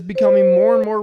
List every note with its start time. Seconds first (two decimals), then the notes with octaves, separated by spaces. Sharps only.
0.15 C5